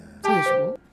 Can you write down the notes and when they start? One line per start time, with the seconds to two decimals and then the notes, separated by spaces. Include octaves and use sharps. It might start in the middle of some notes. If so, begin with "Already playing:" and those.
0.25 G4 A5
0.46 C5